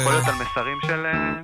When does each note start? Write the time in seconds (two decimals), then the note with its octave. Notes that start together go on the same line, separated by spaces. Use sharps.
0.10 F4 A#5 D#6
0.24 G5 C#6 A6
0.83 D#3
1.13 D2 E6